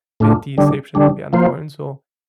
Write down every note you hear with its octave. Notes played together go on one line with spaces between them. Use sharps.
A2 A3 D4 F4
D3 G3 D4
D3 G3 D4
F3 A#3 F4 C5